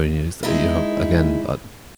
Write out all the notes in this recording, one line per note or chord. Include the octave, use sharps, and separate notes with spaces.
G#3 D#4 E4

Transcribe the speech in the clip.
You know again, uh,